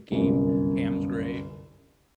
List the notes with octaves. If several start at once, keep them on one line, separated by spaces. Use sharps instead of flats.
G1 C2 F#2